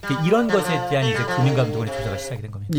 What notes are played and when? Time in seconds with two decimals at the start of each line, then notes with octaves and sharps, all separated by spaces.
0.03 G3
0.49 F3
0.57 D3
0.64 F3
1.02 A3
1.14 G3
1.28 F3
1.41 D3
1.87 C3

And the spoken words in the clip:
그러니까 이런 것에 대한 이제 금융감독원의 조사가 시작이 된 겁니다.